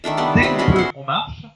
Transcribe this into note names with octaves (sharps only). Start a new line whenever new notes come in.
D#3 A3 D4 E5
G3 B3 A5
C3 B3 C4
G#3 C#4 F#4 E5
F#4 C5